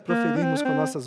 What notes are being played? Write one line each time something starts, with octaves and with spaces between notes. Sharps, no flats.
A#3
D4
C4
D4
C4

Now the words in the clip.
proferirmos com nossas